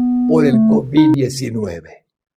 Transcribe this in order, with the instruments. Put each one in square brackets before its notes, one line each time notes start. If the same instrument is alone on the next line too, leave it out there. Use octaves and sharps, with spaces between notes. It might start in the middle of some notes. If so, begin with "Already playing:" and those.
Already playing: [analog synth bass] B3
A3
D#4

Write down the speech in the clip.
por el COVID-19.